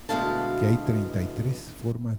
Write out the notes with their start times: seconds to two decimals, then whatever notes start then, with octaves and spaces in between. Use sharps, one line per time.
0.09 D2 B2 E3 G#3 F5 A5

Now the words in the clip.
que hay 33 formas